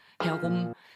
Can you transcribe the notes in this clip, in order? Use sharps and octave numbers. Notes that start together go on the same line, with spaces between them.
F3 G#4
A#2